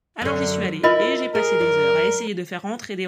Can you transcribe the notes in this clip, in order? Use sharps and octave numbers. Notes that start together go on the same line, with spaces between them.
F#2 D3
E4 F4 A#4 B4 D#5 B5
G#4 A#4
F#2 D5